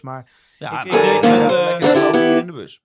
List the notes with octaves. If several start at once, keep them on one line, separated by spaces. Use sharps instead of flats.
F#2 D#3 G3 A4 A#4 G#5
G#2 D3 D#3 F3 A#3
C5
D3 E3 A3 C4 D4
D3 E4 G4
B3 E4 G4